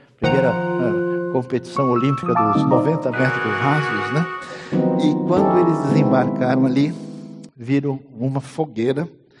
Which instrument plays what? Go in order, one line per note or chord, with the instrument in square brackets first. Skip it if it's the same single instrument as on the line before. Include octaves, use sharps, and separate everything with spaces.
[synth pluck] D#3 F#5 A#5 [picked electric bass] F3 [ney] F4 [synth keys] C5 F#6
[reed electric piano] C#6
E6
F3 D#6
F5 A5 D6 E6
D3 F#3 A3 C4 D#4
D#4 C5 D5 D#5 A#5
[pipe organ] E3 A#4 [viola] F#4 [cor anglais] G#4 [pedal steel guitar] B4
[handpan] D#3 F3 F#3 B3 C4 D#4
C#4 D#4 E4 G4 A4
D#3 G#3 B3 C4 E4